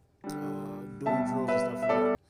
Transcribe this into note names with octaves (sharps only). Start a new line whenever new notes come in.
D3 G3
B2 G3 E5 A5
B4 E5
E5
B2 G3 A4 D5